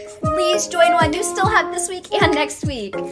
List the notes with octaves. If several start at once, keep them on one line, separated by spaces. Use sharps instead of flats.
D#5
F5
F4
G#4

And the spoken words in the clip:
please join one. You still have this week and next week.